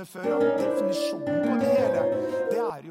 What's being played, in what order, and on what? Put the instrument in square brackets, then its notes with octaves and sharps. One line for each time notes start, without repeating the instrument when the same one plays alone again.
[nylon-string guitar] C4 D4 [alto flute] A#4
[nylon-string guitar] C#4 D#4
[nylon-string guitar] D4 E4 [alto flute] C5
[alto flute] C#5
D5
[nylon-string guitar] C4 D4
A#3 C4
[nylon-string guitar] B3 C#4 [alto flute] C#5
[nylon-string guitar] C#4 D#4 [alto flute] C5
[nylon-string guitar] D#4 F4 [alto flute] C#5
[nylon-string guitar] E4 F#4 [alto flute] C5
[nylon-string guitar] D#4 F4 [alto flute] C5
[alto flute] A#4